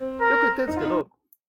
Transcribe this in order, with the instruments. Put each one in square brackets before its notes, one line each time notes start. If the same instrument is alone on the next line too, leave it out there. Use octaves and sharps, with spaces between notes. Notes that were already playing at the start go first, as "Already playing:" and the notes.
Already playing: [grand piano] C4
[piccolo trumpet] A#4
[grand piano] D#4
F4
D#4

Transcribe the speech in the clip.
よく言ってるんですけど、